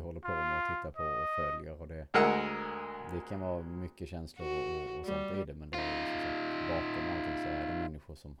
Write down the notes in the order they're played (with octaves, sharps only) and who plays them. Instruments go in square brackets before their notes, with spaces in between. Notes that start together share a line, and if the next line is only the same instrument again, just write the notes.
[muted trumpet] F4
D#5
[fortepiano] D2 G#3 A#4 F#5 E6
[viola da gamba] F#4
G3
[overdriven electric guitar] D#4 F4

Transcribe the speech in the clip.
håller på med och tittar på och följer. Och det, det kan vara mycket känslor och, och sånt i det. Men det är som sagt bakom allting så är det människor som